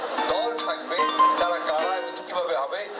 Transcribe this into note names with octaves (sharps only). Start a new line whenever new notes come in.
D#4 F#4 A#4 A5
D6
D#4 F#4 A#4 C6
D6
C6
D6
D#4 F#4 A#4